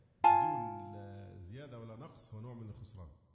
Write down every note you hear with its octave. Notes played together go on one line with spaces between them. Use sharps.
F4 F5 G#5 A5